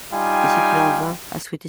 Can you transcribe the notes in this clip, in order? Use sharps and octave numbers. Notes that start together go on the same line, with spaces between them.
G3 D#4 F4 G5 G#5